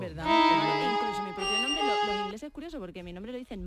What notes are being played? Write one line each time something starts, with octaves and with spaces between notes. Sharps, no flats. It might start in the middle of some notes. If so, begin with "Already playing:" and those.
D#4 E4
G#4
G4 F7
G#4